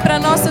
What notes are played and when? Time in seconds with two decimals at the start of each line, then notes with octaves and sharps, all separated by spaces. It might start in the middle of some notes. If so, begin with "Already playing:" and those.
Already playing: B1 F#5
0.27 B2 G3